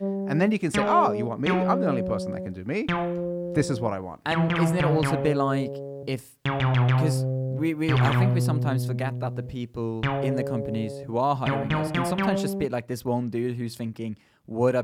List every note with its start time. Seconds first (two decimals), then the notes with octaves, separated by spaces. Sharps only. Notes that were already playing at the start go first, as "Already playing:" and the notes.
Already playing: G3
0.74 G#3
1.46 F#3
2.89 F3
4.31 E3
4.50 F3
4.55 E3
4.80 D3
5.03 C#3
6.45 C#3
6.60 C3
6.74 B2
6.88 C3
7.89 C3
7.97 B2
8.04 A#2
8.12 B2
10.03 C#3
11.46 C#3
11.70 D#3
11.94 F3
12.18 G3